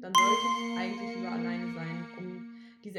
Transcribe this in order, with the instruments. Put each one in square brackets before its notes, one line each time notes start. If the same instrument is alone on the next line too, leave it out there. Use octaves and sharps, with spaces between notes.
[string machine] A#3 C#7 [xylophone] C6 C7